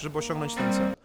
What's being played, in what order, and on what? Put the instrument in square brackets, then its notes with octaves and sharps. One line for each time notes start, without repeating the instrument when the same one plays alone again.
[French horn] A#3
[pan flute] G3 [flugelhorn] C4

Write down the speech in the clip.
żeby osiągnąć ten cel.